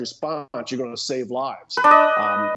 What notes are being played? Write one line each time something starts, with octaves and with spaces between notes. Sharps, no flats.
B4
D4
D#5